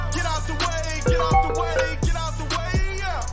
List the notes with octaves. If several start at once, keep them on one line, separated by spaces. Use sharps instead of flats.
B4
C#6
G5
A#4
C5